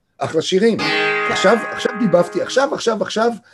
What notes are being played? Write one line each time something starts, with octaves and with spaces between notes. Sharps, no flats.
D#3 G#3 G#4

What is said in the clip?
אחלה שירים. כן. עכשיו, עכשיו דיבבתי, עכשיו, עכשיו, עכשיו